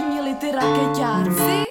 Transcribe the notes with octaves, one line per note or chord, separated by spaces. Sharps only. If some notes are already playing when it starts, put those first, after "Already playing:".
Already playing: F4 G#4 D5 F#5
D3 B4 F5 A5 C#6
F#3
F3
D3 B4 F5 A5 C#6